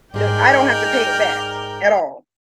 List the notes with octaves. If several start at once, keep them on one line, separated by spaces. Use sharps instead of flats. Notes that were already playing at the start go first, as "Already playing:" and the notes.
G#2 G#4 A#4 D5 D#5 G5 G6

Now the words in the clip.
the, I don't have to pay it back at all.